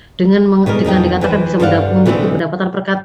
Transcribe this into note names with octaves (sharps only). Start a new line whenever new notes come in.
B2 G3 G#3 A#4
F2 F3 D#4 G5
E3 B4 C5
G2 D3 C5 D5 F5 F#5
B2 D3 E3 A3 C4